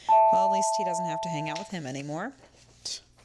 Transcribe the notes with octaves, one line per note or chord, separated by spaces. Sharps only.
E5 A5